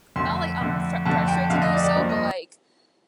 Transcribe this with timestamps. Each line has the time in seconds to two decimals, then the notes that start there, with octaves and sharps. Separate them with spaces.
0.16 F2 D3 A3 C6
0.61 F2 D3 A3
1.05 F2 D3 A3 A5
1.28 G5
1.50 F2 D3 A3 F5
1.62 D#5
1.73 D5
1.84 D5
1.96 G2 F3 A#3
2.09 D#5